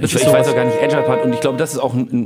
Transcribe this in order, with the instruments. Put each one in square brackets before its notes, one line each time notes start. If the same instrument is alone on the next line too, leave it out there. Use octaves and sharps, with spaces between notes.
[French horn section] F2 A#4 [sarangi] D#4 [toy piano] D#5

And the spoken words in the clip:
Das ich, ich weiß auch gar nicht Agile-Part und ich glaube, das ist auch eine